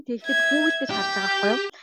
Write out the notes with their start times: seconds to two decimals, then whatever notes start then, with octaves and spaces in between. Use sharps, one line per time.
0.23 E5 G#6
0.90 G4 G6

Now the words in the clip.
Тэгэхээр Google дээр харж байгаа байхгүй юу.